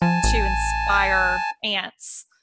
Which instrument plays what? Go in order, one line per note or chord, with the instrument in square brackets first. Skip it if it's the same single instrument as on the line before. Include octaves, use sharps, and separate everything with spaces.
[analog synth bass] F3 [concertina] G#5 A5
[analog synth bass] A1